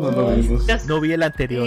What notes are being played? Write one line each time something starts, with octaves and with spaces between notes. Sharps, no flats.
A#3
G1
G#6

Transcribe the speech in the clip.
No lo vimos. No vi el anterior.